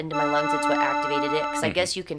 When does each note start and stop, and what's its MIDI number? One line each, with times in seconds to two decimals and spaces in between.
0.13 1.60 62
0.13 1.60 88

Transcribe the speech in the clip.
into my lungs, it's what activated it. Because I guess you can